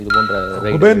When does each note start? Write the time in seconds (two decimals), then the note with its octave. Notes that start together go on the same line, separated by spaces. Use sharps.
0.10 E6 F6